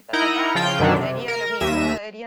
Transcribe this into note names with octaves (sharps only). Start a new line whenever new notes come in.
D#4 E4 A#4 D#5 F#5 A#5
C#3 F3 F4 G5 G6
F#2 B2 D3 D#3 F#3 D4
C3
A#4
D#2 E5 A#6 D#7 E7